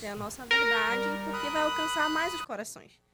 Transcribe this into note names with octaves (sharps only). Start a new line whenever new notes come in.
A#4
G3
B5 D#6 F#6